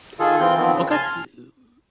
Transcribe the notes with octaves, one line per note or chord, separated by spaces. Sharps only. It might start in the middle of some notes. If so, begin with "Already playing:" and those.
D#3 F4 G#4 A4
E3 C4 F4 G6
D#3 F3 B3 C4
C#3
G#5 A5 C6 F6
F6